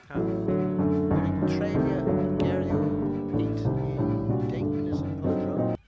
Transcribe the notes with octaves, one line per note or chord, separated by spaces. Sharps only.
A1 A2 F#3 A3
D3 F#3 A3
F#2 D3 A3
G1 F#2 D#3
F#2 D#3 F#3
C2 C3 D#3 A3
G1 G2 F#3 A3
F#1 F#2 F#3 A3 D4
G1 G2 D#3 A3
D3 G3 A#3
A1 A2 A3 D4
C2 C3 D#3 G3
A#1 A2 G3 D4
C2 A#2 G3 D4 F#4
G2 D3 A3
F#1 F#2 D#3
G2 F#3 C4 D#4 A4
A#2 F#3 C4 D#4